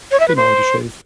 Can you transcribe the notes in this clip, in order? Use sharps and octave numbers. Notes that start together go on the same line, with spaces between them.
C#5
E5
B4
C5